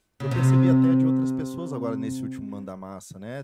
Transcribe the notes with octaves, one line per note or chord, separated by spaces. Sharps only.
C#3
C3